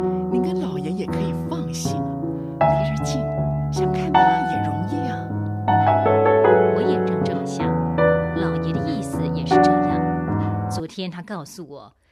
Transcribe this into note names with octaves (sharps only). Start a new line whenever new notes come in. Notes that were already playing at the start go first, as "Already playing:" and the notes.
Already playing: E2 F#3
F#3
F#3
E2
E2
C#3
E3
D2 E5 G#5
D3
D2
F#3
E3 F#5 A5
G#2
E3
G#2
G#2 F#5 A5
E5 G#5
G#2 A4 C#5
A4 C#5
F#3 G#4 B4
F#3
C#3
E2
E2 B4 D5
E3
C#3
E2
F#3 D4 F#4
E2
G#2